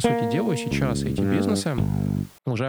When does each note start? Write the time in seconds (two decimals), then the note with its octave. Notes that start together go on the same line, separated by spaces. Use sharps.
0.04 A#3
0.71 C#2
1.18 G2
1.78 G1